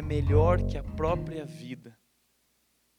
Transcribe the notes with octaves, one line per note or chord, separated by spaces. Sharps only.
E1
F#1
E1 G#3
D#3 F3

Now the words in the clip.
melhor que a própria vida.